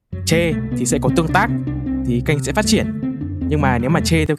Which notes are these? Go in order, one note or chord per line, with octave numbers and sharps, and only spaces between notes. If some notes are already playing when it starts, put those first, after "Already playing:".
F#2 F#3
C2 A3
B2 A3
B2 B3
C2 B3
C2 C4
C3 D4
B3
C3 C4
C2 D4
C2 C4
C3
C3
C2
F#2 A3
D3 A3
D3 C4
F#2 D4
E2 C4
B2 G3
B2 F#3
G3
E2 A3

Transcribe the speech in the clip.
chê thì sẽ có tương tác thì kênh sẽ phát triển. Nhưng mà nếu mà chê theo